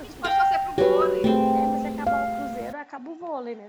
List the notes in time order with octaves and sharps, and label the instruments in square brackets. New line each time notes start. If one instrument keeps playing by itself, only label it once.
[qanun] F5 G5 A#5
[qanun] F#3 F#4 [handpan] G4 B4
[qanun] G3 C4 [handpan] A3 G#4
[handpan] F5